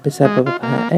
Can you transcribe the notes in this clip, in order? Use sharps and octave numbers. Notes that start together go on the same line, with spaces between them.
G#3
F4
A#3
A#3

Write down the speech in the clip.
بسببها